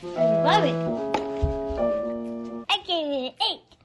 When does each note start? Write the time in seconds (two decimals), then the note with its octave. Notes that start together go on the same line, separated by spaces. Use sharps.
0.03 F3
0.16 E3 E5
0.87 A#2
0.97 C#3
1.78 A#2 D5
1.90 A2
2.03 A#2
2.50 A#2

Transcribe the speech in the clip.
I love it. I gave it an eight.